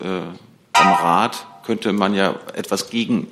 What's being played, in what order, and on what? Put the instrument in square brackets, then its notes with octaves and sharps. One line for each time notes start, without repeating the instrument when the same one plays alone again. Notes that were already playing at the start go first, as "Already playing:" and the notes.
[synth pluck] F5 G5 A#5 B5 D#6 E6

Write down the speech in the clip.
äh, beim Rat könnte man ja etwas gegen